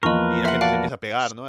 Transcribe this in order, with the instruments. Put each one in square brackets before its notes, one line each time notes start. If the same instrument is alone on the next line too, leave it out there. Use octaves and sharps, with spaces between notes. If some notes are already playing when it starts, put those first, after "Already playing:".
[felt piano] E2 F3 A#3 [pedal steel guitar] A#4 B4 [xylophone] D#5 C#6
[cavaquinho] C5 F#5 [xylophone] E5
[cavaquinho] F#4 D5 A5 [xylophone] F5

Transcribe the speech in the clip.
Y la gente se empieza a pegar, ¿no?